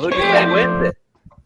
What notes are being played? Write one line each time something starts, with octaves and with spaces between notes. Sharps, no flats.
C#5
F3 A3 C4 C5 D5